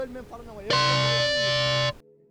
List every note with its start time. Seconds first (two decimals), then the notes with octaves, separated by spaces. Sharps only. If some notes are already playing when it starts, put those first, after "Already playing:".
0.71 D5 C6